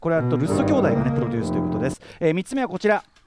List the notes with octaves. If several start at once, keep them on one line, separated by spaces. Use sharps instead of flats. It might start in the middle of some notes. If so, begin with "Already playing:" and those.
B2
G#1 G2
C#2 A#3
F1